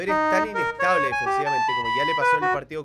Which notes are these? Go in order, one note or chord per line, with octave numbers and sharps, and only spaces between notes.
D#4
A#4
C#5
G#5
G4
A5
B5
B5
B4
F#4